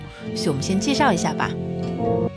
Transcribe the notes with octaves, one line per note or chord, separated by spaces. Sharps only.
F2 C3 F3 A3
A3
A1 A2 F3 A#3